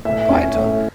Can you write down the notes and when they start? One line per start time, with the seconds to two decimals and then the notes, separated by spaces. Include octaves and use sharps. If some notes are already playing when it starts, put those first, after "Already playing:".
0.05 A2 E5
0.30 C#4
0.54 A2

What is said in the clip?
weiter.